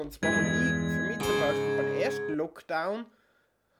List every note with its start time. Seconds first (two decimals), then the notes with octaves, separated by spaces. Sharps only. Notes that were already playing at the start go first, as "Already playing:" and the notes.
0.23 E2 G2 E3 G#3 G#6 B6
1.20 G#2 C#3 C5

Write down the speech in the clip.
Und zwar habe ich für mich zum Beispiel beim ersten Lockdown